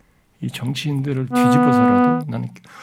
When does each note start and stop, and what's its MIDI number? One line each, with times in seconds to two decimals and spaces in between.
1.33 2.18 59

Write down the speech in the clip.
이 정치인들을 뒤집어서라도 나는